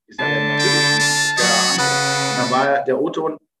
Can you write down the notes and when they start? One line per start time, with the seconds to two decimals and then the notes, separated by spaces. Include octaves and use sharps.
0.19 D3 A5
0.59 G5
1.00 F4
1.37 F#3 F#4 C#5 D#5
1.78 C#3 A4 B4 F#5 D#6